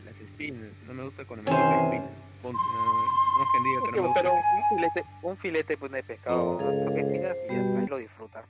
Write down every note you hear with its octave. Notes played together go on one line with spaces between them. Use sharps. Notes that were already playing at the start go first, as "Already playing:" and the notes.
C3 D#3 E3 C#4 C5 G#5
C6
G#5
F2 D#5 A#5
C#2 G#4 A4 F5
C5
B2 G3 B3 G4